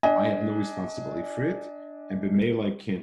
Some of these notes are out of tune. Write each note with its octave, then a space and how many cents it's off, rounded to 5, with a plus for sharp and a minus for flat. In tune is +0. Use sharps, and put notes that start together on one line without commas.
D4 +0 D#5 +30 G#5 +0